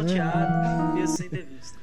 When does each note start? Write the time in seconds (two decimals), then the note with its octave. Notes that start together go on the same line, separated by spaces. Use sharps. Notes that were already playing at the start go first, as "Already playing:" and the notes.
0.18 E3 F#5
0.30 E3 F5
0.42 F#5
0.48 E3
0.64 A#3
0.79 D#4